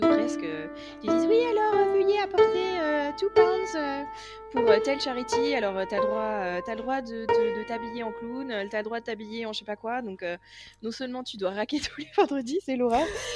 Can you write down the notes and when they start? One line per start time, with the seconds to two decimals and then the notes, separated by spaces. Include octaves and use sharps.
0.02 E4
0.10 D4
1.08 E4
1.72 G4
2.38 A4
3.36 A4
4.57 A#4
4.67 A4
5.32 A#4
5.97 C5
7.29 A#4